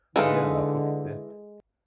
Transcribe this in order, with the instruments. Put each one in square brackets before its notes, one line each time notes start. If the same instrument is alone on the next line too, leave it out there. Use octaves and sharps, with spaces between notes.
[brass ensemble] D3 [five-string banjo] E3 D#4 F5 [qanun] G#3 A4 B4